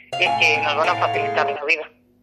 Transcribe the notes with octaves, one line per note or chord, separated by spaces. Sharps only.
F5
A2 G#5
B3
A2 F5
G#3